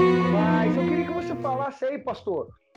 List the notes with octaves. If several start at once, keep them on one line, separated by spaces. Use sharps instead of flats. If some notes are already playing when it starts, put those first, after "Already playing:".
Already playing: F2 F3 B3 F#4
D#4
F4
B2 A#3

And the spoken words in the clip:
Mas eu queria que você falasse aí, pastor,